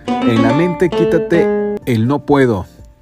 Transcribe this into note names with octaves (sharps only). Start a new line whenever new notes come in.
B3
C4
C#4
D4
A3
G#3